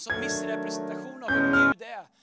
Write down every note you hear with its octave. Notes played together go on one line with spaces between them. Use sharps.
D#3 F#3 A3 D4 G#6
E2 B2 G#3 C#4 G6
F6